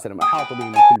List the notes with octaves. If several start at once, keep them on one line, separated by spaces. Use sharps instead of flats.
G5 D#6
B4 G5
G5
C#5 G#5 A5